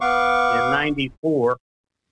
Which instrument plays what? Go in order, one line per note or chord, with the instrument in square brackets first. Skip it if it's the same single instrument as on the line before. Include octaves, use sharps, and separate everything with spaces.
[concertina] B3 F5 F#5 C#6 D6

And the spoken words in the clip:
in 94